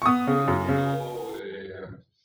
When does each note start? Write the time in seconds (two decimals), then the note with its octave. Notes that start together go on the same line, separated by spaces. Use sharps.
0.02 C#6
0.06 B3 D#6
0.27 C#3
0.48 F#2
0.69 C#3